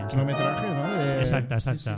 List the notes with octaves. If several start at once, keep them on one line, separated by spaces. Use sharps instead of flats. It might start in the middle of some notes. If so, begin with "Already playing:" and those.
Already playing: A2 C#3 F#3 A3 C#4
A#3 D#4 F#4 D#5
A2 F3 C4 F5